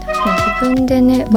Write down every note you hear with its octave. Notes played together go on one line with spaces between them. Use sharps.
D#5
D#6
C6
E5